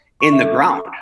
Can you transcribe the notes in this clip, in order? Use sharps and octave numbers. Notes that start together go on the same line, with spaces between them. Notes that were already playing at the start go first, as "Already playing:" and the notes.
C#6
E5
A4